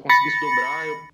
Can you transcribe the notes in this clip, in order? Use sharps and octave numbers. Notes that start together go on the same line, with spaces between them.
B5 A6 A#6 C#7